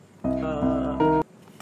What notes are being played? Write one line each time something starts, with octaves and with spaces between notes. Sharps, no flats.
C2 D#5
C2
D#3 A#4